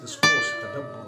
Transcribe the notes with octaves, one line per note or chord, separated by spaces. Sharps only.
D5